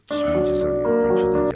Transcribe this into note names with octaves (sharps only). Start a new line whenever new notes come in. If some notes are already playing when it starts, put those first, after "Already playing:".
D4
F#3
D4
A#3
F#3
D4